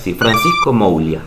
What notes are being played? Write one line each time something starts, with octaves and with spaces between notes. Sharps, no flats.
F#6
A#6
D6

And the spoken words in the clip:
Sí, Francisco Moulia.